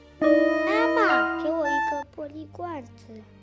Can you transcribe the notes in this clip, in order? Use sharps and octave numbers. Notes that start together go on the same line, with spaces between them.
D#4 E4 D5 D#5
F#5 C6 F6
A5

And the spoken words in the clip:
妈妈，给我一个玻璃罐子，